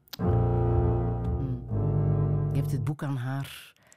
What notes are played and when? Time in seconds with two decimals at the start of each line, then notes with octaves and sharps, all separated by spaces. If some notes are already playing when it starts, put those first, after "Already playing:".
0.19 A#1 F2
1.69 G#1 D3